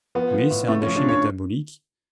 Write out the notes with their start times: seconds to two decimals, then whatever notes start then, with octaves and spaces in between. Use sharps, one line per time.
0.15 F3 B3
0.33 F3
0.50 A2
0.68 C#3 A3
0.82 C#4
0.87 F3
0.95 D4
1.04 C#3 C#5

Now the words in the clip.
mais c'est un déchet métabolique